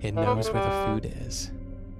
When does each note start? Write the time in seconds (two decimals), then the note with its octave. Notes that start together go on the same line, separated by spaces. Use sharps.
0.16 E3
0.25 B3
0.35 A2
0.44 A3
0.53 G3